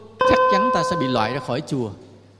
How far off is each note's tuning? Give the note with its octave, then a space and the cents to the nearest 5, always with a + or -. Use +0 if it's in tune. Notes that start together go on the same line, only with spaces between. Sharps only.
C5 -35